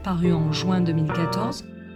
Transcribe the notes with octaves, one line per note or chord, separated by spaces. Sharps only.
A#2 D3 E3 G4 A4
B2 F#3 F4 A#4 D5